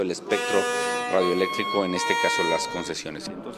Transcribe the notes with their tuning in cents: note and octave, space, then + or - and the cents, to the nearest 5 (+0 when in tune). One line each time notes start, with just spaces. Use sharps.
B3 -20
C#6 -30
A#4 +10